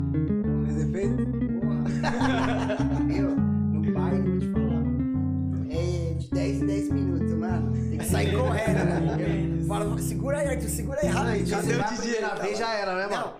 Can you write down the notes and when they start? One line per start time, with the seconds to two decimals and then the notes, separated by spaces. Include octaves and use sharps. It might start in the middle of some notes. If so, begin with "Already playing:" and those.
Already playing: E2 C#3
0.14 D#3
0.29 G#3
0.43 D2 D3 A3
1.03 C2 C3 A#3
1.11 B3
1.18 A#3
1.26 B3
1.33 A#3
1.41 B3
1.49 A#3
1.61 D2 D3 A#3
2.20 F2 C3 C4
2.79 C#2 C3 C#4
2.99 D4
3.18 C#4
3.37 F#2 D3 G#3
3.88 G3
3.96 E2 C#3 F#3
4.11 G3
4.26 F#3
4.41 G3
4.55 D#2 C#3 A3
4.70 A#3
4.85 B3
4.99 C4
5.14 F#2 D3
5.73 E2 C3
6.32 D#2 C#3 C#4
6.61 D4
6.90 F2 C3 C#4
7.21 A3
7.49 E2 B2
8.08 F2 D3
8.67 D#2 D3 F#3
8.78 F#3
8.82 F3
8.96 E3
9.11 D#3
9.26 D2 C#3 E3
9.85 C#2 C3
10.44 D2 D3
11.02 C2 B2 F3
11.64 C#3